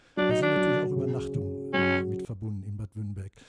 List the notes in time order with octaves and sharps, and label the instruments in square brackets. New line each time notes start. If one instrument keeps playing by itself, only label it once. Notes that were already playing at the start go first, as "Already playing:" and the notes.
[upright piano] F#3 [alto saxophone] D4
[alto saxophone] D#4
D4
[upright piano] F#3
C#3
C#3
[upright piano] F#3 [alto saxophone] C#4